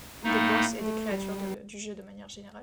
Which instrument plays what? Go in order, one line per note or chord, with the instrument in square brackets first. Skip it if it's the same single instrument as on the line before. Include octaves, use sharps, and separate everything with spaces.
[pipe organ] A2 A3 D#4 [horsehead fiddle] A#3
[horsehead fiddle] A3
G3